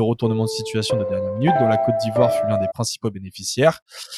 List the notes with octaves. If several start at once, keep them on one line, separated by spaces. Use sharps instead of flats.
A4
C5
G5
E5
D5
E5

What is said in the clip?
retournements de situation de dernière minute dont la Côte d'Ivoire fut l'un des principaux bénéficiaires,